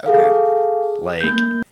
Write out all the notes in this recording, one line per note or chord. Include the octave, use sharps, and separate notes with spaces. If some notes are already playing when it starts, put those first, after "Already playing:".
G#4 A4 F5
A#3 G6